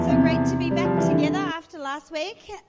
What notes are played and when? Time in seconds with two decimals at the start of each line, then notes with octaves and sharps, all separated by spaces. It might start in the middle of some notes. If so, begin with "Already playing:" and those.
Already playing: E2 E3 F3
0.10 C3
0.71 G3
0.85 F3
0.97 E3
1.10 D3